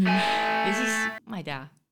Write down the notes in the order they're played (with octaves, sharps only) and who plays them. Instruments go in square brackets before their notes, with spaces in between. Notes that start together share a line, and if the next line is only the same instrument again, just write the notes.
[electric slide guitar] A3 G#5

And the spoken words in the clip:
-hmm. ja siis ma ei tea,